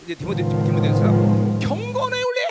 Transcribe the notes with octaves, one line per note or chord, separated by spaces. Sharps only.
C#2 A2 D#3 F3 G#3 B3